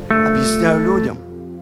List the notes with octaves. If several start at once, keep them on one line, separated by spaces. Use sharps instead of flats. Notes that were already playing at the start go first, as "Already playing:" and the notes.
A3